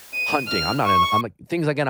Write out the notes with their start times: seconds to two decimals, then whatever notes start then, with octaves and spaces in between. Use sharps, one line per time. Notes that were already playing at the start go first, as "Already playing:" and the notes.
0.14 D#7
0.48 F6
0.84 C#6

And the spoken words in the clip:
hunting. I'm not in. I'm like things again.